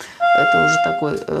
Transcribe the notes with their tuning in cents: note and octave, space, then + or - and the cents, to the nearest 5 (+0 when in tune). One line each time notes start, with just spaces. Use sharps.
F5 -5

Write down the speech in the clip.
Это уже такой